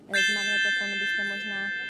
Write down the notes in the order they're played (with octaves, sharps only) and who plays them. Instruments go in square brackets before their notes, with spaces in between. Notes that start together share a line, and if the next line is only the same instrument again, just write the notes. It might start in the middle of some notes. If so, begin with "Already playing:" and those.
[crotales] G6 A6 C7 E7 G7